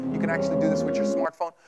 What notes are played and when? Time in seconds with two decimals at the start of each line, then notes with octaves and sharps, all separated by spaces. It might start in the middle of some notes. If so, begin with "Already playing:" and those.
Already playing: E2 C3 C4 E4
0.10 E3 G#3
0.31 G2 C#4
0.52 E3 G#3
0.73 A#2 F4
0.87 C#4
0.95 G#3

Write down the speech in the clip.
You can actually do this with your smartphone,